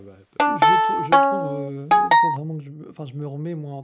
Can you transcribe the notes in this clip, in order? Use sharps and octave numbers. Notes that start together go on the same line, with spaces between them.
D4
A4
C#4
G#4
A#5